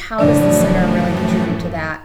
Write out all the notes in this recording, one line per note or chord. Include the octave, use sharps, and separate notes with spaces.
F#2 A2 C#3 E3 F3 A3 D4 D5